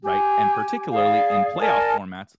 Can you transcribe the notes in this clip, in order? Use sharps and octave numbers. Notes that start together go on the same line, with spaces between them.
G4 G#5
G#4 D5 F5
A#4 D5 G#5 A5